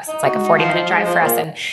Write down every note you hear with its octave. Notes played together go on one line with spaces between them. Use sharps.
D#4
F#4
D#4
F3
F3
G#3
F3
A#2